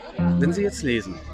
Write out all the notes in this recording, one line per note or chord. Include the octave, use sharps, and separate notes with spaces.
F2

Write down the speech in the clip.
wenn Sie jetzt lesen,